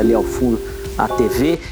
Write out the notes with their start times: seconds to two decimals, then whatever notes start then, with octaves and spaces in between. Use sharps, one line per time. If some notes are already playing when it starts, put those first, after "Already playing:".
0.02 C#4 F4 G4 G#4
1.09 F#4 C5 D#5 G#5 C#6
1.27 G4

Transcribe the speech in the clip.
ali ao fundo a TV.